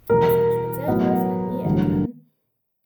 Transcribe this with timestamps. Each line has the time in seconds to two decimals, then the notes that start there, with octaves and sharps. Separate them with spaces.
0.09 E2 B2 G3 A#4
0.87 A2 F#3 B3
1.65 A1 G2 D3 F#3